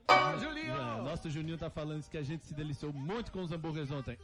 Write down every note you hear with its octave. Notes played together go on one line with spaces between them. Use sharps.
F#4 D5 D#5